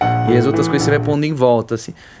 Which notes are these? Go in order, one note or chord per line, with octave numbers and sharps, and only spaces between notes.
A#1 F#5
A2
E3
A#1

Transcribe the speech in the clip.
E as outras coisas você vai pondo em volta, assim.